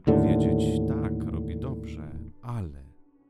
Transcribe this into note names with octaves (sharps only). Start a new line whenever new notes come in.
D#2 A2 D3